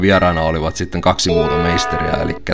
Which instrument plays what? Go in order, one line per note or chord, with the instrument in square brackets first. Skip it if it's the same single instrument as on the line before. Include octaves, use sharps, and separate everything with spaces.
[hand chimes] A#6
[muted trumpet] B3 [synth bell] G#4 A4 E5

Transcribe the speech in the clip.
vieraana olivat sitten kaksi muuta meisteriä, eli